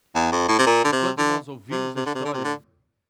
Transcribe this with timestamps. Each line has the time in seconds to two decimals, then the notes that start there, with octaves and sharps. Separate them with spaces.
0.15 E2
0.32 F2
0.49 A2
0.59 C3
0.66 A#2
0.84 D3
0.92 C3
1.18 D3
1.71 C3
1.96 C3
2.06 D3
2.15 C3
2.25 D3
2.34 C3
2.44 D3